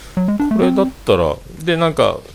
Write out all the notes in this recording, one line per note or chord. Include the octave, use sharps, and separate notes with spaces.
F#3
G#3
D4
A3
C4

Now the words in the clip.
これだったら、で、なんか、